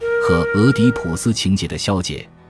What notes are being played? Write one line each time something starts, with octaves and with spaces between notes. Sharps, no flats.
A#4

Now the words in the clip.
和《俄狄浦斯情节的消解》。